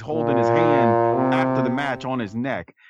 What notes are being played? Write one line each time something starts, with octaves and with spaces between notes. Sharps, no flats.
A#2
C3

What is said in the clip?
holding his hand after the match on his neck.